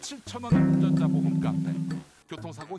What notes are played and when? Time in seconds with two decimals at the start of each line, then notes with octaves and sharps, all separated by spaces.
0.52 D#3 E3 F#3 C4